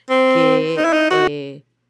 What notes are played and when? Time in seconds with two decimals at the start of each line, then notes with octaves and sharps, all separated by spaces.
0.10 C4
0.77 D#4
0.85 E4
0.93 D#4
1.11 F#4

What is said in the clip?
que eh,